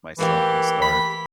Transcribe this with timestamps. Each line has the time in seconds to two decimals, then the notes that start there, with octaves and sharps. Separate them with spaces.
0.19 E3 A3 A#3 G4
0.82 B5